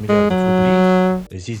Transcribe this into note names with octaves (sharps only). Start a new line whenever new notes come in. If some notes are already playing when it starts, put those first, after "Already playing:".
G#3
F#3